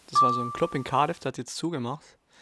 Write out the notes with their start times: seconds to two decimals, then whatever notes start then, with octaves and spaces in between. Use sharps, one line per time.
0.15 D6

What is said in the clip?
Das war so ein Club in Cardiff, der hat jetzt zugemacht.